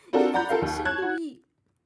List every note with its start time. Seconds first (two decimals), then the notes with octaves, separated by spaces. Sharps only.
0.13 C4 D4 F4 F#4 A4 A#4
0.34 D5 F#5 A#5 B5 G6
0.49 F4 A4 A#4 F5
0.62 D#2
0.85 C#5 A5 F#6 G#6
1.02 F#4